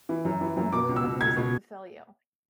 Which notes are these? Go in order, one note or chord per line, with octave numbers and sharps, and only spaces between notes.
E3
F#2
E3
F#2
B2 D6
C#2
E6
B2
C#2 G#6
B2